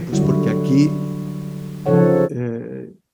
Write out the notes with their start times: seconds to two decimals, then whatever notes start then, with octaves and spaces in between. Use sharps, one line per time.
0.13 D3 F#3 G3 E4 F#4
1.86 C#3 F3 D#4 A4 C#5 F#5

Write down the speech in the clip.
Pues porque aquí, eh,